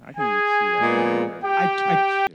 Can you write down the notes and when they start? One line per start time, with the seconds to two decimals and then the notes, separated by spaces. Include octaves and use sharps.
0.16 G#4 G#5
0.80 A#2 G#3 B3
1.43 G4 G5